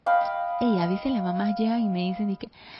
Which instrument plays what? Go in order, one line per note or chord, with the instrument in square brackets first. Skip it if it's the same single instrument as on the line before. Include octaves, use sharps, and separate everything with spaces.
[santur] D#5 F5 G5 B5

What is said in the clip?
Y a veces las mamás llegan y me dicen, que,